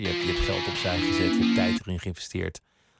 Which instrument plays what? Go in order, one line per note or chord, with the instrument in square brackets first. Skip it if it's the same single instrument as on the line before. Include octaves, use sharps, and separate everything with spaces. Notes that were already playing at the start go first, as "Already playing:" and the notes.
[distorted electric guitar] F3 [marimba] F4
[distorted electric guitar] E3
E3
C#3
A#2
F3
[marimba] D4
[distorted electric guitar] E3 [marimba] E4
[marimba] C#4
A#3
[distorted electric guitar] F3 [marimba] C#4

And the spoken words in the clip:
Je hebt, je hebt geld opzij gezet, je hebt tijd erin geïnvesteerd.